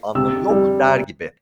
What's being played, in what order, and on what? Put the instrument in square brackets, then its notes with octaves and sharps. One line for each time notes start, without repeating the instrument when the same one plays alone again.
[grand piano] C3 E6
G3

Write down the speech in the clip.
anlamı yok der gibi.